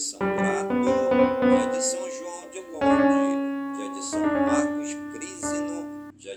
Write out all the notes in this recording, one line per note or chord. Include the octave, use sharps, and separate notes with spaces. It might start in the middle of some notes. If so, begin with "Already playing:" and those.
G3
G3
B3
C4
B3
C4
B3
C4
C#4
D4
C#4
D#4
D4
C#4
D4
D4